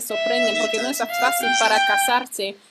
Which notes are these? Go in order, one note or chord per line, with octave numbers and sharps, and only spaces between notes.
E5
F5
G5
G5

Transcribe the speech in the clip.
sorprenden porque no es fácil para casarse